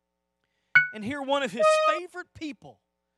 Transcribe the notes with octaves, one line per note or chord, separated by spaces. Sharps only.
F#6 C#7
D#5 D#6